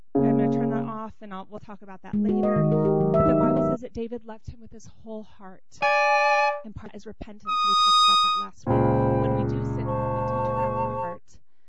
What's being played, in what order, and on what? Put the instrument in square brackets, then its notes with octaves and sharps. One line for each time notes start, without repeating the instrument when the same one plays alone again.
[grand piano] C#3 A#3
[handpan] G#3
F#4
D#5
D#3
A#4
G4
F#3
E5
D#4
B3
E5
[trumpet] D5 [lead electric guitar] G#5
[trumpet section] D#6
[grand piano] C#2 A#2 [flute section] C5 G5 B5
[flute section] C5 A5 C#6